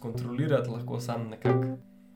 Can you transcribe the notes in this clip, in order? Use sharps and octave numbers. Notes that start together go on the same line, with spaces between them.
B2
B2 C4 G4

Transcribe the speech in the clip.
kontrolirati, lahko sam nekako